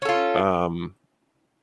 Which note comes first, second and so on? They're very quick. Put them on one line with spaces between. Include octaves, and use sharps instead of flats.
C#4 A4 F4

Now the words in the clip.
um,